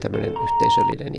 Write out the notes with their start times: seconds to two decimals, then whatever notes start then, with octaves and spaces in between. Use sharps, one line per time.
0.14 A4
0.36 A#5